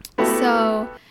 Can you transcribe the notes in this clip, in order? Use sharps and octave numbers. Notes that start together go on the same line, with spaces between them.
A3 B3 E4 F#4 G4 A4